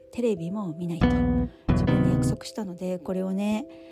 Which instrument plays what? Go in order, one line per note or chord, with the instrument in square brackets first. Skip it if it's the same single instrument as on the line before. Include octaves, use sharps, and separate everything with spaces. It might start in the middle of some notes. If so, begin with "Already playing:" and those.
[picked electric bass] A#1 D#2 B3
G1 E2 B2 F#3
D1 C3 D#3 B3